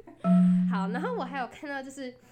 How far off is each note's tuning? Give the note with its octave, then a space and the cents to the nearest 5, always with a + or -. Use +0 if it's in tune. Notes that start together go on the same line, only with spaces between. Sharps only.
F#3 -40